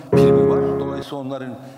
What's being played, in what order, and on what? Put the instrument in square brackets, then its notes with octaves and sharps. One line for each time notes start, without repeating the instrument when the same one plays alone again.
[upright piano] F2 C#3 G#3